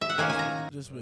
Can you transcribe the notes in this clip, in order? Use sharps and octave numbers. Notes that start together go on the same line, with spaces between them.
E5
F#5
D#3 A#3 C#4 G#5
G#5
A#5